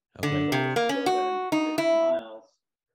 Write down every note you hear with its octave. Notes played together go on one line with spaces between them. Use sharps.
D3
C3
A#3
C#4
F#4
D#4
E4